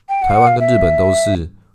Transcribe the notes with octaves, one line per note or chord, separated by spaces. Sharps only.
G5
F#5
F5
F#5
F5
E5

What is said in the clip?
台湾跟日本都是。